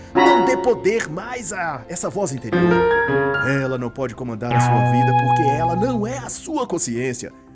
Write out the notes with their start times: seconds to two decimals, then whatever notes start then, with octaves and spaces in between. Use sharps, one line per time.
0.15 C#4 F4 F#4 A#5 B5
2.53 F3
2.71 A#4
2.91 G#6
3.08 C#3
3.34 F6
4.51 B2 G#5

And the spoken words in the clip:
Não dê poder mais a essa voz interior. Ela não pode comandar a sua vida porque ela não é a sua consciência.